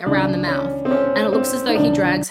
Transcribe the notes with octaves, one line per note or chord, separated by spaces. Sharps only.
C#2 C#3 E3 D4
C#4
C4
C#4
C4
D#4
C#2 C3 D#3 D4